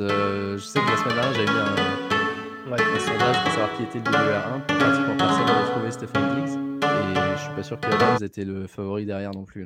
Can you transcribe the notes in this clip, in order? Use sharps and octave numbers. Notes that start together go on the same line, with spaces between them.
A3 A4
G#3 G#4
A3 A4
D5
C#5
B4
C#4 C#5
C#5
B3 B4
A3 A4
A3 A4
F#4
G#4
F#3 F#4
F#4
E3 E4
C#4
D3 D4
D4
C#3 C#4
F#3
G#3
A3
B2 B3
C#3 C#4
D3 D4
D3 D4
B3
A3
B2 B3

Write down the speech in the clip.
Euh, je sais que la semaine dernière, j'avais mis un, un sondage pour savoir qui était le WR1. Pratiquement personne n'avait trouvé Stephen Diggs. Et je suis pas sûr que Adams était le favori derrière non plus.